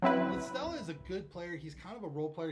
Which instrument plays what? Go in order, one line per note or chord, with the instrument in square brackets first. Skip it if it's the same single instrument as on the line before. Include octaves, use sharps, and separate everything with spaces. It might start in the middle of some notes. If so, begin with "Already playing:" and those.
[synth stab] F#3 C4 E4 B4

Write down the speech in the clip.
Stella is a good player. He's kind of a role player.